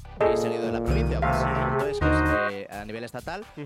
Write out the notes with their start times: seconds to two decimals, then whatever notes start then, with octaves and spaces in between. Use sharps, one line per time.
0.21 A#2 G#4 A4 D#5
0.88 C2 D#3 D#7
1.22 C3 A3 F5
1.73 G#4
2.01 D#2 D3 D#4 F#4 A#4 C5 D#5